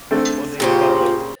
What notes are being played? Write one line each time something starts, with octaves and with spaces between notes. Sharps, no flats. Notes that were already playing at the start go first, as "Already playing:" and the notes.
D3 A3 C4
A#2 C#3 F4 G4 C5